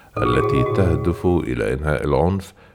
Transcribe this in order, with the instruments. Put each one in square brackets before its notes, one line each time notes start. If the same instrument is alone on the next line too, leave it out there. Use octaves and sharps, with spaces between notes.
[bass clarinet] G#2 [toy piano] A4
[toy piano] G#4
[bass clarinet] G#2 [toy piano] F#4
[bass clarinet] A2 [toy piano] G#4
[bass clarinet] C#3
B2
[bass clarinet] A2 [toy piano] F#4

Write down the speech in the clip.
التي تهدف إلى إنهاء العنف